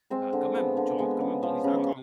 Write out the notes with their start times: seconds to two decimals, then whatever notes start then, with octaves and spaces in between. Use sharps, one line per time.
0.10 G#3 C4
0.33 D3
0.55 F3 B3
0.77 D3
0.98 G#3 B3
1.20 C#3
1.43 F3
1.64 C#3